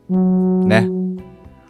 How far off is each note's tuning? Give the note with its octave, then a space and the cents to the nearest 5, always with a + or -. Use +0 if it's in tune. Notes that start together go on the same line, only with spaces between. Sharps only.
F#3 +0